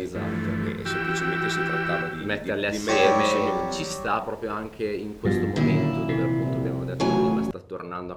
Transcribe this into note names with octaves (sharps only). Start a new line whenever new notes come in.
G2 E3 F3 A3
E3 F#4 G4 G5 E6
F#3 G3 G4 C#5
G2 B2 F3 G3 F4
F#2 A#2 D3 D#3 E4
C3 E3
C2
A1 C#3 F#3 E4 F4 G#5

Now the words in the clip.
esatto. e, e semplicemente si trattava di metterle di, assieme. Di insieme un... Ci sta proprio anche in questo momento dove appunto abbiamo detto prima sta tornando a